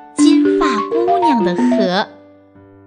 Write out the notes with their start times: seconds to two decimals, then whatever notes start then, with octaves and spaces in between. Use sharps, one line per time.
0.19 D4
0.31 D4
0.45 G4
0.62 C6
0.78 C#6
0.92 A#4
1.08 F5
1.22 A#5
1.40 F4
1.58 B3
1.72 E5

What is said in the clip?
金发姑娘的河，